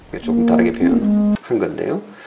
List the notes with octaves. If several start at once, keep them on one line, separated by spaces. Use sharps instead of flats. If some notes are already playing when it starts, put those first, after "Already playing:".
A#3
C4
A#3
G#3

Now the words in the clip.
조금 다르게 표현한 건데요.